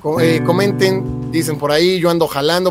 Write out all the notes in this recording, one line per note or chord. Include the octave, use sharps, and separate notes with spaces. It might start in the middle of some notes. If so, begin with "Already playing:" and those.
B2 D3